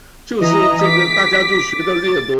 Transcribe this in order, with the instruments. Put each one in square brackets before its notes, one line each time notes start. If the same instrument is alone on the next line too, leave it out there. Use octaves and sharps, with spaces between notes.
[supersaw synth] E3 A#5 [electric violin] D#5
[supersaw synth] D6 [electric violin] B6
[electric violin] A6